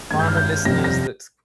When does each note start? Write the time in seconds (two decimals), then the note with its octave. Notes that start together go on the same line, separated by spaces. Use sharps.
0.11 G2 D#3 G#3 G#6
0.19 G6
0.28 F6
0.37 G6
0.65 F2 C3 G3 A#6
0.84 A#6